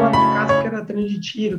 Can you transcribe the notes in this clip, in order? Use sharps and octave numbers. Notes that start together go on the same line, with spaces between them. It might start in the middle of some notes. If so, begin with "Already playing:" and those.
Already playing: C#3 A3 C#4
B5
C#5